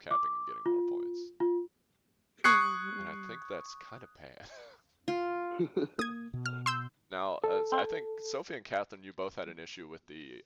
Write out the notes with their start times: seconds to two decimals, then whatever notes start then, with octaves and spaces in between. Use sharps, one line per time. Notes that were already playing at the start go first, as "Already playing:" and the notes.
0.11 D6
0.66 F4
1.40 F4
2.44 C#6 D#6 F#6 G#6 C7 C#7
5.08 F4
5.99 A#3 D#6 G#6
6.34 B2
6.46 F6
6.66 C6 E6 G6
7.44 A4